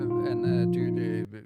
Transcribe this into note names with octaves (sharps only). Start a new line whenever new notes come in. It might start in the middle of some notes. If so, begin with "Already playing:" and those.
Already playing: A#2 G3 D#4 F4
F4
A#2 F3
D#4